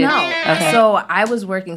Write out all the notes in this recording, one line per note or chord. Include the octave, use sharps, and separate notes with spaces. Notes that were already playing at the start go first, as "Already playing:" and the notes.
F4
E4
D#4
E4
D#4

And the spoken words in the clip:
no! Okay. So I was working.